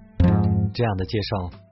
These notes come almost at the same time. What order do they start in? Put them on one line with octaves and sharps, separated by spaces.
F2 F3 G#2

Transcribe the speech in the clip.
这样的介绍